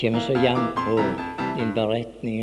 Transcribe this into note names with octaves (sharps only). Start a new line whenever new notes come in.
E3 A#3
F2 F5
E3 A#3 D6
F2 C6
C3 E3 G3 A#5
F2 A5
C3 E3 G3 A5
G2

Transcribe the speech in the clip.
kommer så jevnt på en beretning